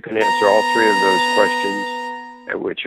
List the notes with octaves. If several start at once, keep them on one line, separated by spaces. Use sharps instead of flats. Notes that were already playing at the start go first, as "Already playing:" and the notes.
B3 A#5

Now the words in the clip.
can answer all three of those questions, which